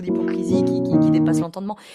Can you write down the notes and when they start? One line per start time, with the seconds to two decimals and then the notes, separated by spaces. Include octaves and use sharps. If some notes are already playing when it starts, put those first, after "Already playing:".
0.07 F#3 A#3 E4
0.49 B2 F#3 C#4
0.91 D#3 A#3 D#4